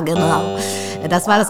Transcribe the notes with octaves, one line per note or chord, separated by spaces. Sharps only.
G2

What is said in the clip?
genau. Das war das